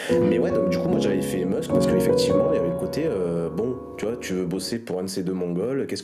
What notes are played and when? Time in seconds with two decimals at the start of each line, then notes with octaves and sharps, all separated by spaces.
0.09 F2 F3 B3 B4
0.50 C#5
0.90 C#2 C#3 G#3 B3
1.70 D#2 C#3 F#3 C#5
1.89 A#4
2.09 B4
2.30 C#5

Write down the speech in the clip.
Mais ouais, donc du coup, moi j'avais fait Musk parce qu'effectivement, il y avait le côté, euh, bon, tu vois, tu veux bosser pour un de ces deux mongols, qu'est-ce